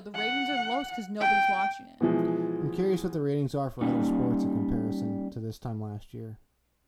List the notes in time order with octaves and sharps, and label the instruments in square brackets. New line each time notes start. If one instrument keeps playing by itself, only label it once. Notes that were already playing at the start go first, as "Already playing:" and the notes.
[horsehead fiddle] F#5
G5
[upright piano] B2 E3 F3 G#3
[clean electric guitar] G3 A#3 C#4 D#4